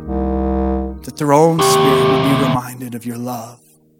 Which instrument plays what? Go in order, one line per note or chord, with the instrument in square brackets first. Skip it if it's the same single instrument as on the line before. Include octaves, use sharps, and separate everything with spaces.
[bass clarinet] C2
[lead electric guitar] D#2 C3 [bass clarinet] G4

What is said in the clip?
that their own spirit would be reminded of your love,